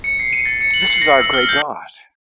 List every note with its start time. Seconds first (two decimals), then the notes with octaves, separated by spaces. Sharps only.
0.04 C#7
0.19 C7
0.33 D#7
0.45 A6
0.61 C#7
0.74 F#7
0.89 C7
1.01 A#6
1.21 E6
1.33 F6
1.49 G6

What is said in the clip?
This is our great God